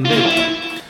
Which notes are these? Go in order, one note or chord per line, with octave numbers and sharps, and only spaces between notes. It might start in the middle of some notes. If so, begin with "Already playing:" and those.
F4
A#3
E4
F4
E4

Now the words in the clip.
hann vita.